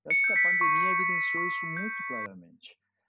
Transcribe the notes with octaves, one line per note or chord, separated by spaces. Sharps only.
C#7
E6 G6
B6
C#6
G6
C#6
G6